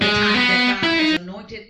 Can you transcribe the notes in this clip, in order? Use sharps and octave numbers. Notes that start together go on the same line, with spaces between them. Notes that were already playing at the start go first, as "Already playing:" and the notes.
G#3
B3
E4
D#4